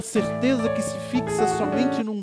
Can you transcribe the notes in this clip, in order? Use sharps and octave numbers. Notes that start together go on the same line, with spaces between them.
A2 E3 D5
D5
C#5
A2 E3 A4
G#4
F#4
F#4
D4
C#4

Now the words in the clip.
certeza que se fixa somente num